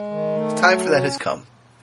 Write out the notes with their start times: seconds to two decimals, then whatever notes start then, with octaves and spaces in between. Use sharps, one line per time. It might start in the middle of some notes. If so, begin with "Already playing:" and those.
Already playing: G#3
0.11 D#3
0.36 A3
0.61 F#3
0.84 C#4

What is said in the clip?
The time for that has come